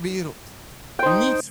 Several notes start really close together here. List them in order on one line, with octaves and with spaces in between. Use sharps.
G5 C5 D#4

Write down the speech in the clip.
wereld. Niets